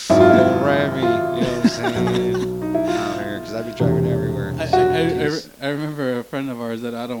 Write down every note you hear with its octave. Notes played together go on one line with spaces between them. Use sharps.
G#1 F#2 D#3 E4
F4
E4
F4
B1 B2 F#3
D#4
E4
F4
E1 E2 C3
F#4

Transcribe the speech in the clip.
Don't ram me. You know what I'm saying? Out here, because I'd be driving everywhere. I, so, I, I, I, re- I remember a friend of ours that I don't